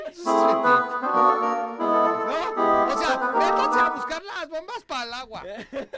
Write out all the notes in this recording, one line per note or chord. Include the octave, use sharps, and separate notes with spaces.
A3 C4 E4 G#4
B3 B4
B3 C4 D4 F#4 C5
A#3 A#4
A4
A#3 A#4
G#3 B3 E4 G#4
A4
A4
A4
G#4
A4
G#3 B3 E4 G4 G#4
A4
C4 C5
B3 B4
A#3 D#4 G4 A#4
A4
G#4
B3 B4